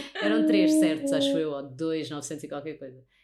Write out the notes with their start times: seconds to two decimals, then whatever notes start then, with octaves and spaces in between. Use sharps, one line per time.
0.25 D#4
1.02 C#4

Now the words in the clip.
Eram 3 certos, acho eu, ou 2, 900 e qualquer coisa.